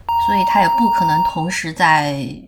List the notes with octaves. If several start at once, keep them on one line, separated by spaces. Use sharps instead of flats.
A#5